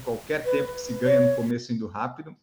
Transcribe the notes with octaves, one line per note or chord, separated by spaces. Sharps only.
B4
C#5